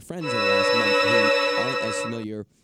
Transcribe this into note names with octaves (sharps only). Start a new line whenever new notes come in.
D4 B4 C#5 E6 A#6